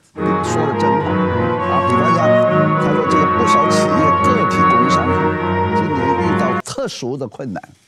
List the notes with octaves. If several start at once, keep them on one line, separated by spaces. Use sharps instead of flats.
F2 D#3 F#3 G#4
A#2 F3 G#4
G#2 F3 A#4
F#2 D#3 F#3 B4
A#2 F3
F#2 F3 C#5
A#2 F#3
A#2 F#3 D#5
G#2 D#3 F#3 C#5
G#2 F#3 B4
F2 D#3 F#3 C#5
G#2 F3 C#5
G#2 D#3 F#3 D#5
F2 F3 C#5
G#2 D#3 F#3
F2 D#3 F#3 C#5
F2 D#3 F#3
F#2 D#3 F#3 A#4
F#2 F3 A#4
G#2 F#3
F2 F3 A#4
G#2 F#3 F4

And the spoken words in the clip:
比说了真话，啊，比方讲，他说这个不少企业个体工商户今年遇到特殊的困难，